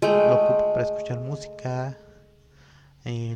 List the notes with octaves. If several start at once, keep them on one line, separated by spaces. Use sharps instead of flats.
G#3 A3 G5